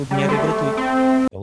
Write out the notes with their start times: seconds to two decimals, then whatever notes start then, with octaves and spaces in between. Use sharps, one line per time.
0.11 G3
0.29 C4
0.33 A3
0.77 C4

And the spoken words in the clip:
o dinheiro é gratuito. Ele